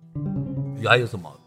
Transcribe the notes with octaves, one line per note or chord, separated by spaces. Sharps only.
D3
G3
C#3
C4
C#3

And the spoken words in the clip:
有还有什么